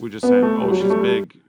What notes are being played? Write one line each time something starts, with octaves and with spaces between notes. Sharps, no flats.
B3
A3
G3
F#3
G3
A3
G3